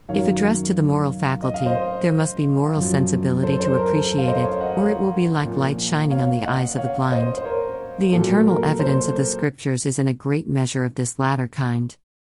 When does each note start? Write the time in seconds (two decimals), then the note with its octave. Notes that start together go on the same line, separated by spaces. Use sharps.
0.09 F#2 D#3 F#3 C#5 F5
1.42 D#5
1.54 F5
1.66 C5 D#5
2.76 F#2 F3
3.43 A4 C5
3.60 A4 C5
3.77 A#4
3.94 A4
4.10 A4
4.18 F5
4.28 C5 D#5
4.44 C#5 F5
4.61 D#5 F#5
4.78 C#5 F5
5.44 A#2 F3
6.11 C#5 F5
6.45 D#5 F#5
6.78 C#5 F5
7.12 C5 D#5
7.38 C5
7.45 A#4 C#5
8.12 A#2 F#3 A4
8.46 A#4
8.79 A4 C5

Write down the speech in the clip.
If addressed to the moral faculty, there must be moral sensibility to appreciate it, or it will be like light shining on the eyes of the blind. The internal evidence of the Scriptures is in a great measure of this latter kind.